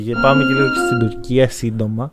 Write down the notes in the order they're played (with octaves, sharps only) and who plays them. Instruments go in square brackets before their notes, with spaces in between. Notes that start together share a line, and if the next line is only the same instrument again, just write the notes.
[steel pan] A#3 [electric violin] F6
[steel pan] C4
C#4
D#4
F4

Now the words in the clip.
και Πάμε και λίγο και στην Τουρκία σύντομα.